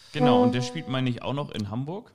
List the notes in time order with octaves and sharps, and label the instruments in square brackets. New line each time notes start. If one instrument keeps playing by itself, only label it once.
[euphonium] B3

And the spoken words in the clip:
Genau, und der spielt, meine ich, auch noch in Hamburg.